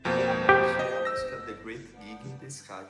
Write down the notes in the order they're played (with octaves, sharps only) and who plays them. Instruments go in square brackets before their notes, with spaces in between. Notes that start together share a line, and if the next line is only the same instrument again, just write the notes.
[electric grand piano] F2 B2 A#3 [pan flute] C5
[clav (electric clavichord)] G4
[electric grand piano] D#5
E6 A#6